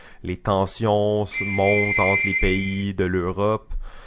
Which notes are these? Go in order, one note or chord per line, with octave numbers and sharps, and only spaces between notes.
C7 D7